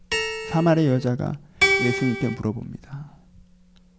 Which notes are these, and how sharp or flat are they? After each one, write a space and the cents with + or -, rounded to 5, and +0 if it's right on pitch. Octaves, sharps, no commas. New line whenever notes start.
A4 +0 A#5 +10
G4 +0 F#5 +45 D6 -45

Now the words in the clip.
사마리 여자가 예수님께 물어봅니다.